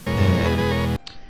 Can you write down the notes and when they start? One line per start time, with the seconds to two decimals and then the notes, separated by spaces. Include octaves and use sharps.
0.06 E2 B2 G#3 A#4 C#5
0.45 G#4 B4
0.58 G#4 B4
0.71 A#4 C#5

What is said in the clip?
é,